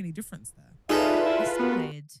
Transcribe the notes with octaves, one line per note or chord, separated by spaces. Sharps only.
D#4 F4 G#4 A4 B4 D5 E5 A#5
E4
B3 F#4 G4 A#4